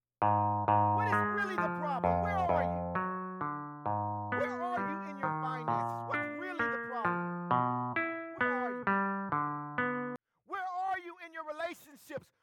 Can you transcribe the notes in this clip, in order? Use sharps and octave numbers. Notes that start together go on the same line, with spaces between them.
G#2
G#2
G#3
F3
F2
F2
F#3
D3
G#2
B3
G3
D#3
A#2
D4
A#3
F3
B2
E4
B3
G3
D3
B3